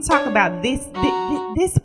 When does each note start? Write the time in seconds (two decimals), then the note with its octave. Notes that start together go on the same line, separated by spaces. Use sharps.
0.11 D4 C#5
0.95 F#4 A#5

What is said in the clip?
talk about this, thi- thi- this